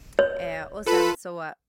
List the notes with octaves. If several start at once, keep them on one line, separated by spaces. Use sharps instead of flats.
C#5
F4 A4 B4 B5